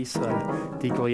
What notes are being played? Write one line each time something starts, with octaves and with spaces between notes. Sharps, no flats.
D#3 E3 G#3 B3 E4 A#4
C#3 G3 D#4 G4 A#4 B4
D#3 E3 C4 G#4 C#5
C#4
D#3 G3 A#3 C4 D#4 F#4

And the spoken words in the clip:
Israel. De går